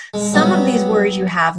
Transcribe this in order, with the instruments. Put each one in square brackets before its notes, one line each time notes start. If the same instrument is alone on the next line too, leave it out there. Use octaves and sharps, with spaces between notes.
[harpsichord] G#3
F#3 G3 B3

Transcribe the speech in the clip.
some of these worries you have,